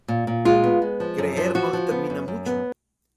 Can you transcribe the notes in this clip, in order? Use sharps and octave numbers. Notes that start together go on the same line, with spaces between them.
A#2
A#2
G#3 F4
B3
G#3
F3
F#2
F3
F3 F#4
F3
B3
F#2
F#2
B3